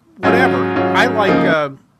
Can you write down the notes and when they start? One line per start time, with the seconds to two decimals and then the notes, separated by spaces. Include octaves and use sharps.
0.23 G#2 F#3 C#4 F4
0.75 G#2 F#3 C#4 F4
1.27 C#3 F3 A#3 D#4